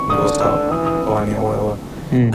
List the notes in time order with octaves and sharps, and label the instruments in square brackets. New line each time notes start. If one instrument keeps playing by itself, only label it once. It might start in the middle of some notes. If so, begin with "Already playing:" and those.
Already playing: [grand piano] C#6
[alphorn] D3 [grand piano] D#6
[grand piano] E6
[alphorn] E3 [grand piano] D#6
[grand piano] D#6